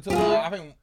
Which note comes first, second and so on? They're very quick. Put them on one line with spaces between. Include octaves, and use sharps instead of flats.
G4 F4 G#4 G#3 E4